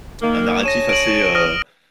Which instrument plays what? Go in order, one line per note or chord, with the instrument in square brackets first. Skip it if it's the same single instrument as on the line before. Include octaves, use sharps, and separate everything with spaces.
[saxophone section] D#3 A#3
[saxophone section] D4 G#4 C#5 [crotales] A#6 D#7 E7
[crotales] D7 F#7
D#6 F6 A#6